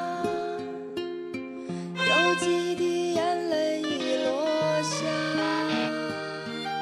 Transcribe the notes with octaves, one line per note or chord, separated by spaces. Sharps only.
C5
D5
D#4
B4
C#5 D5
E4 D#5
D3 B3